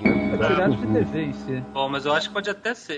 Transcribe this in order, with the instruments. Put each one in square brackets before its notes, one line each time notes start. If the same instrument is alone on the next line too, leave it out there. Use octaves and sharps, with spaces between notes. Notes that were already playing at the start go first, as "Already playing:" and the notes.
[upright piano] G1 C#2 G#3 C#7